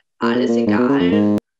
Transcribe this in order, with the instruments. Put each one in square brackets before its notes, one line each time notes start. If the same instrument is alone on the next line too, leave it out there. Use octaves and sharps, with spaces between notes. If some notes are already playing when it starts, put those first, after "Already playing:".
[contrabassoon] A#2
B2
A#2
G#2
B2
C#3
F2
G#2